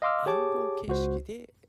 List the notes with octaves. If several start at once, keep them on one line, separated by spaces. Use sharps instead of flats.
D#5 F5 C6 D6 E6 F6
G4 G#4 C#5 A5 D6
C#2 F#4 C5